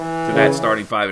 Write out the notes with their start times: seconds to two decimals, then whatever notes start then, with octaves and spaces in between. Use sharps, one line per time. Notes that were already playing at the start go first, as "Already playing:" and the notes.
Already playing: E3
0.33 C#3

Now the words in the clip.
to that starting five.